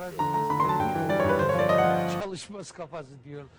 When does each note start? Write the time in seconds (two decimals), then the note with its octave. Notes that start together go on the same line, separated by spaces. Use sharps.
0.19 D3 A#5
0.34 A3 A#5
0.50 D3 B5
0.60 C6
0.64 F#3 A5
0.79 G2 G5
0.95 E3
1.09 G3 D5
1.20 C#5
1.24 G2
1.29 B4
1.39 D3 C5
1.49 C#5
1.54 F3 D5
1.69 F3 D#5
1.78 F#5
1.84 F3